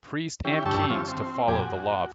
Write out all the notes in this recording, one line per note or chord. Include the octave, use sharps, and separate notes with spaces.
E3 C#4 G4
G2 D3 G4 A5 C#6 E6
E3 C4 C#4 F4
C4
F2 A#2 G4 G#5 D6
F#4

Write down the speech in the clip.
priests and kings to follow the law of